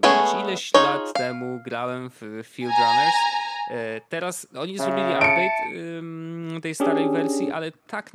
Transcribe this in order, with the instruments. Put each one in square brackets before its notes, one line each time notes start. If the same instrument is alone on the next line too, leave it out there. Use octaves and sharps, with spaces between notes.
[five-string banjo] G#3 A3 B3 C#4 G#4
D#4 F4 G#4 C#5
F5
[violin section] G#5 A#5
[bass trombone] C#3 [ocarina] E5
[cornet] A5 [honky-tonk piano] C#7 D7
[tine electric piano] C#4 D4 G4 G#4